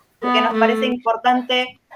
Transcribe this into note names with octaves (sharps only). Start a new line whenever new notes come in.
B3
A3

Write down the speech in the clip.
porque nos parece importante